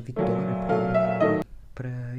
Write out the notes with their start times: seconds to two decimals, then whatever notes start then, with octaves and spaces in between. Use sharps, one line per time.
0.16 A#2 F#3 A3
0.69 A#2 F#3 A3 F5
0.94 E5
1.20 D#3 F#3 A3 D#5